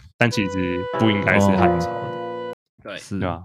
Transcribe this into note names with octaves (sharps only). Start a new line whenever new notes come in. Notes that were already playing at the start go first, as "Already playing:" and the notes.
B4
C3 C#4 E4
A#2 F3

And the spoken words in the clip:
但其实不应该是汉朝的，对，是对吧？